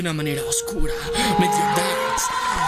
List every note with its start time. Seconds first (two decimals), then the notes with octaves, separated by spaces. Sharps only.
0.15 A#4
1.15 G3 G#3 G#4
1.71 A3 C5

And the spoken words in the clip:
una manera oscura, medio darks.